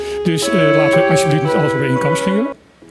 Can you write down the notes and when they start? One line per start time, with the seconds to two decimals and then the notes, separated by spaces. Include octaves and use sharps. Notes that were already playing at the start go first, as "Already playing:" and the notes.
Already playing: G#4
0.42 E4 C#5
0.93 G4
1.45 E4 B4
1.95 C#4